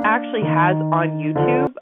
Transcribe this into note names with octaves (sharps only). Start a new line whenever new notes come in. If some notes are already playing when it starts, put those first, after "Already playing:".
Already playing: A#3 D4
D#3
D3 F3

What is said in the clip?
actually has on YouTube